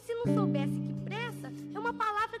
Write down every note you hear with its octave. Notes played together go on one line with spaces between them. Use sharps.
C#3 G3 D4